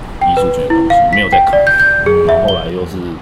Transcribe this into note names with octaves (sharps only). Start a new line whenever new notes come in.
G5
B4
E4
F5
B6
G5
D5
G6
G6
G#4
E5
G7